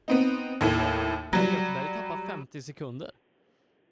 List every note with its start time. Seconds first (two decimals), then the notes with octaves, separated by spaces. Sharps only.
0.08 B3 C4 D#4
0.61 D#2 A2
1.33 F#3 G3